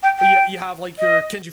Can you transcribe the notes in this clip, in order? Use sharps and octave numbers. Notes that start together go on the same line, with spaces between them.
G5
G5
D#5